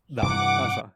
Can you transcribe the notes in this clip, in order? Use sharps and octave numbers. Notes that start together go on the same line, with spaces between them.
G2 C3 E3 F#5 D6